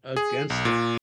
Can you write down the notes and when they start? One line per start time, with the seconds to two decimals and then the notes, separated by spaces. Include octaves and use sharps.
0.16 G#4
0.50 B1
0.65 A#2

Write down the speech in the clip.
against it